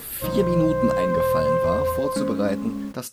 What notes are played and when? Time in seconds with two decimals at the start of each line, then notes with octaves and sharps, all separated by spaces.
0.22 B1 D#3 F#3 C5
1.15 E1
1.62 A1 E2
2.16 G#3 C#4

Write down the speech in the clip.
vier Minuten eingefallen war, vorzubereiten, dass